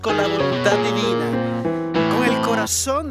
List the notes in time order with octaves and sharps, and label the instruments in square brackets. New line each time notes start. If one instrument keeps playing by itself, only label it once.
[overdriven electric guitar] D#3 [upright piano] G#4
[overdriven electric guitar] E3
[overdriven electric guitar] C#3 [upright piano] C#5
[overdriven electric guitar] C3
B2
[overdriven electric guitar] A#2 [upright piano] G#4
[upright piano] A#3
C4
E3
[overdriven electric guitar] A2 [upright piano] E3
[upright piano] C4